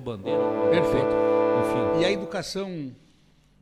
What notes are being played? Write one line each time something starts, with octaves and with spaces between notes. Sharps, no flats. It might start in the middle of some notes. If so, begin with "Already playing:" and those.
A2 D4 B4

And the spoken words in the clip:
bandeira, outro mandou Perfeito. Outro, enfim. E a educação?